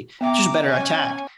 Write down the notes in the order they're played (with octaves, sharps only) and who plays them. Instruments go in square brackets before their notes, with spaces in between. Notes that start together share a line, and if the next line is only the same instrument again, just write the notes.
[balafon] B3 E5 G5 [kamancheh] A#5 D6
[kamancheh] C#4 G#5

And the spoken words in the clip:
It's just a better attack.